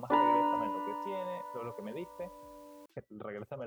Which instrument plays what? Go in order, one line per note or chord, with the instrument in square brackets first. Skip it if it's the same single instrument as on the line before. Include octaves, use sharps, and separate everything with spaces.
[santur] D4 B4 A#5